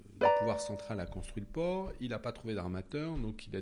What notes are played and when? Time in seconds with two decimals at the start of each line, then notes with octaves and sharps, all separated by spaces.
0.21 B4 D5 A#5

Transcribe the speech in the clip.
le pouvoir central a construit le port, il n'a pas trouvé d'armateur, donc il a